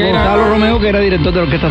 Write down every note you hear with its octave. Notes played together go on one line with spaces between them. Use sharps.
F4 A#4
G#4 A#4